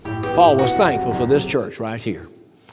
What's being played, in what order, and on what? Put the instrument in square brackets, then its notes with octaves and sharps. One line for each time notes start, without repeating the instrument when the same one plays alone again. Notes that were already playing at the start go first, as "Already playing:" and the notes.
[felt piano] A2 [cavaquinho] G4
[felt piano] E3 B3 [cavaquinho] G4
[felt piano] A2 [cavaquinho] G4
[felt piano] E3 B3 [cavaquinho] F#4
[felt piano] C2
C3 F#3
C2
C3 F#3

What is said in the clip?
Paul was thankful for this church right here.